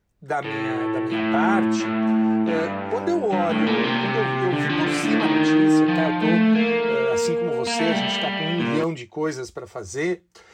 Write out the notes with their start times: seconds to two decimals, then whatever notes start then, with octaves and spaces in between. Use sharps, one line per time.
0.44 A2
1.12 A2
1.80 A2
2.48 G2
3.33 G2
3.50 A2
3.66 A#2
3.84 C3
4.52 D3
4.69 F3
4.85 D3
5.03 A2
5.20 D#3
5.88 F3
6.22 A3
6.56 A#3
7.67 A#3
7.79 A3
7.92 G3
8.60 A#2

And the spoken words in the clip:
da minha da minha parte, eh, quando eu olho, quando eu, eu vi por cima a notícia, tá? Eu tô eh, assim como você, a gente está com um milhão de coisas para fazer,